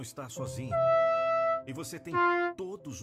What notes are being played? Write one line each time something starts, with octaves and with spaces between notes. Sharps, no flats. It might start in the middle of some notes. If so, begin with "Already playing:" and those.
E5
F4